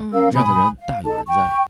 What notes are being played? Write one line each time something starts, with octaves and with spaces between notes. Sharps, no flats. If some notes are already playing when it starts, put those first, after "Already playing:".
C#4 A#4 F5 E6
G#5 B5 D#6
F5
D#4 A4 A5
G5 C#6